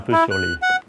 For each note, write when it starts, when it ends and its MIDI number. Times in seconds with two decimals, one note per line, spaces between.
0.12 0.24 64
0.31 0.54 90
0.62 0.76 78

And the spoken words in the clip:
peu sur les,